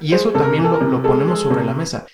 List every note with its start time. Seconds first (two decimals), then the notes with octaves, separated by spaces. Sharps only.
0.12 G#3 C5
0.35 C3 A4
0.43 A#4
0.58 E3
0.64 A4
0.74 A#4
0.81 C3
1.04 G#3 A4
1.28 G#3
1.50 C3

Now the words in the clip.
Y eso también lo, ponemos sobre la mesa.